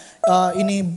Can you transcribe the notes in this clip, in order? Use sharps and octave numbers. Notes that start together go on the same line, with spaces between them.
E5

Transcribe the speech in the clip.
uh, ini